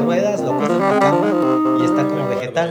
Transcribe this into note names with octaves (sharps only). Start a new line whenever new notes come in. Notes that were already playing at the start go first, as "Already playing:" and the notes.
Already playing: C3 A#3
A#2 C4
C3 D4
D3 G#3
F3 A#3
G3 C4
G#3 C4
G3
F3 D4
G#3 D#4
F3
C3
C3
F3
G3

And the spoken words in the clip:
ruedas, lo acuestan en una cama y está como vegetal.